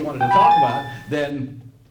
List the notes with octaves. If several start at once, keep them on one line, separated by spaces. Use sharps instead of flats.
G5
B5
G#5
A6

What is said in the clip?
wanted to talk about, then